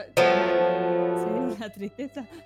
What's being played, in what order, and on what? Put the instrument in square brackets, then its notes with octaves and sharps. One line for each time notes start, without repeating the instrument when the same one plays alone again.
[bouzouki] F3 F#3 A3 B3